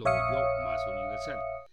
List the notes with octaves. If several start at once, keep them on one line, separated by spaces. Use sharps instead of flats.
A#1 C#5 E5 F5 D#6 C#7